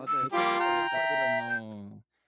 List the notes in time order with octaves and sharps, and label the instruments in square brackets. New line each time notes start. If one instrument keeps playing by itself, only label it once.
[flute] E6
[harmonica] G3 A#3 G4 [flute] F4
[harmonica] G5 A#5
[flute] E5
G6